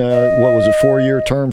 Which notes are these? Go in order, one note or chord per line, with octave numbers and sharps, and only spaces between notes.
D#5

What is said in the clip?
uh, what was it four-year term